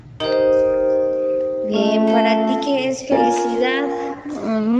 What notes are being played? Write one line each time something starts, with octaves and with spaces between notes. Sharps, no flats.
D#3 D#4 G4 C5
A3 C#4 F4
A4
C#4 F4 A#4 D5